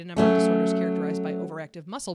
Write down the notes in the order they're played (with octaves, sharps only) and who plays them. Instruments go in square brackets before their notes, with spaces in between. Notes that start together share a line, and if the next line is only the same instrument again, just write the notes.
[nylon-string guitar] F#3 A3 C#4